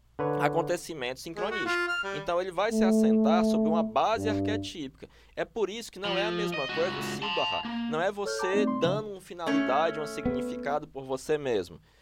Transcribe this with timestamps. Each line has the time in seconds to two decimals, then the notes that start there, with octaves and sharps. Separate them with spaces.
0.19 D3 B4 C#5
1.36 G#3
1.51 F#4
1.66 F4
1.88 F6
2.04 G3
2.72 A3
4.16 G2
6.05 F3
6.54 D#5
6.69 C#2 F#4
7.23 A5 C6
7.65 A#3
8.25 A4 C#5 F6 G6
8.38 G5 A5 A#5 D6 G6
8.53 G3 A3 B3 C4 D#4 D5
8.67 C6
8.81 C#3 F#3 D4 B4 E5 E7
9.46 A3 C#4
10.25 B3